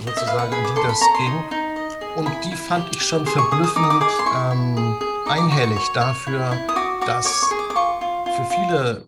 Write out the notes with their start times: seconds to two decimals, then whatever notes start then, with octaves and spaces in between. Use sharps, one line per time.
0.07 D#5
0.17 E5
0.27 B4 F5
0.39 F#5
0.52 G#4 B5
0.65 D6
0.76 A4 C6
0.89 B5
1.01 C#5 A#5
1.14 C6
1.27 D#4
1.51 D#4
1.76 D#5
2.01 G#4
2.26 E4 B5
2.52 E4
2.76 G4
3.01 G4
3.26 G#4 C6
3.38 C#6
3.51 G#4 D#6
3.64 D#6
3.76 D#4 D6
3.83 D#6
3.90 D6
4.01 G#4 D6
4.19 C6
4.26 E4 C#6
4.51 E4
4.77 G#4
5.01 G#4
5.26 D#4 D6
5.38 D6
5.51 F#4 C#6
5.63 C#6
5.76 C#5 C#6
6.01 C#5
6.27 E4
6.51 E4
6.69 D#6
6.76 F#4 D6
7.01 F#4 D6
7.25 C#5 D6
7.42 C#6
7.51 G#4
7.59 D6
7.70 D6
7.76 F4 C#6
8.01 F4
8.26 F4
8.50 F4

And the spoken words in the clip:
sozusagen, in die das ging. Und die fand ich schon verblüffend ähm, einhellig dafür, dass für viele